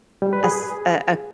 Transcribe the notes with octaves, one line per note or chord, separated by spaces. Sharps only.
G3
B4
G#4